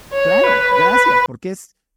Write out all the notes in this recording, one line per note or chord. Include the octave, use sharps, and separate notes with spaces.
C#5
B4
B4